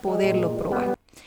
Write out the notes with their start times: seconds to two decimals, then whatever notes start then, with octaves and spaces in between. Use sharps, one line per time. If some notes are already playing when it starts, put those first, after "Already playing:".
0.07 G3 G#3
0.24 A#2
0.39 A#2
0.56 G3
0.71 G3 B3